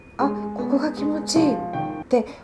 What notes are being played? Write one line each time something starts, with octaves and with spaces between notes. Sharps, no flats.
G#3
B3
G#3
F3
D#3 G5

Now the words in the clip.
あここが気持ちいいって